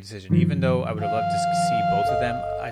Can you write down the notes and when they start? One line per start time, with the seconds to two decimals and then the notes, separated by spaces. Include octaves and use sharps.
0.29 G2 D#3 F3
1.00 F5
2.05 G1 A4 D#5